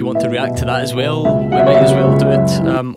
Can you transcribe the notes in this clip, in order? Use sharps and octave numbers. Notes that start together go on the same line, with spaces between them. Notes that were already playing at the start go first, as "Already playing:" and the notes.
Already playing: A2
B3 E5
B2
B3
B2
C#2 E5
F#3 F#5
E5
C#5
C#3 E5
C#2
F#2
E3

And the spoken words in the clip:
you want to react to that as well, we might as well do it um,